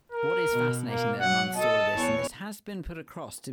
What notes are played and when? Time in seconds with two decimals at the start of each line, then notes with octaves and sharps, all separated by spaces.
0.12 A#4
0.51 B2
0.88 A#3
1.20 F#3 F#5
1.56 A4 D#5 A5
1.95 E2 E3 C#5